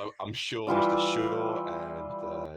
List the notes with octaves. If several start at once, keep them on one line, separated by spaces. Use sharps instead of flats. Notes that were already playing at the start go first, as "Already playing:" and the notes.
E3 G3 F4 D5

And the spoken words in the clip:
I'm, I'm sure Mr. Shaw and uh,